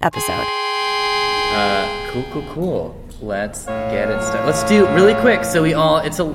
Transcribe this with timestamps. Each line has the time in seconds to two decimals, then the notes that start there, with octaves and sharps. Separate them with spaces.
0.14 G#4 G5 C6
3.68 A2 C#5 F5